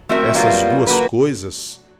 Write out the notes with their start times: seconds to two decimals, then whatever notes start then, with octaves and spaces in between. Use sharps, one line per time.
0.09 A3 C4 F#4 A#4 E5
0.34 F#3 G3 A#3 B3 F4
0.87 A#3 F#4 B4